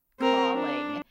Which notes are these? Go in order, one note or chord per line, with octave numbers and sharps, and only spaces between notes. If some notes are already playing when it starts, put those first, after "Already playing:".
C4 A#4
D4